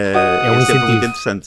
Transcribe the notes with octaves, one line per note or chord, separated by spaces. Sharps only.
F#4 D#5 F#5 D#6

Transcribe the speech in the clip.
é um é sempre muito interessante.